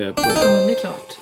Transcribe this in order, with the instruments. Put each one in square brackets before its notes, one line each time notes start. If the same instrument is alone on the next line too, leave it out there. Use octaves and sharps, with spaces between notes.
[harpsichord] D4
G5
A4
D#4
C5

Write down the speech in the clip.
eh, på det. Ja, men det är klart.